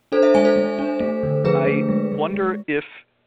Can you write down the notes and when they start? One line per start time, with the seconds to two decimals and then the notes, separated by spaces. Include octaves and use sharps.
0.12 D4 A4 C5
0.22 C5 E5
0.34 G#3 E5 G#5
0.45 A4 C5
0.56 G#3
0.79 D4
1.00 A3
1.23 D3
1.44 F3 G#4 B4
1.67 A3
1.89 G#3
2.12 G#3
2.34 G#3